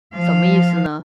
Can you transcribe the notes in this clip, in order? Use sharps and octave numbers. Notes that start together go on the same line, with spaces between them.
F3 F5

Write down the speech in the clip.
什么意思呢？